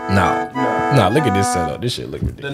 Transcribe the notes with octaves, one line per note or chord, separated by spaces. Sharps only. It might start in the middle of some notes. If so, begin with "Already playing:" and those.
Already playing: B3 E4 A4
B5
D6
B3 E4 A4 B5
G#5
B3 A5